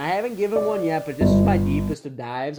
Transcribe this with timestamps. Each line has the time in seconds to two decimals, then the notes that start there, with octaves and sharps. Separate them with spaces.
0.56 D5
1.21 G1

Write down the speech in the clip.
I haven't given one yet, but this is my deepest of dives.